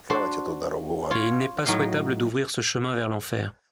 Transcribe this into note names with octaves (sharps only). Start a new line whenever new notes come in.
D4 F#4 C5
F4 C#5
A2 F#3 D#4 D#5 F5